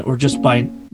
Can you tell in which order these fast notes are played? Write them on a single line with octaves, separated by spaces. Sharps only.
C4 C#4 A#3